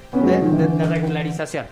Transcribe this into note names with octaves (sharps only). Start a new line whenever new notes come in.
B3 C#4
F#3 G#3
D#3 F3
D3 E3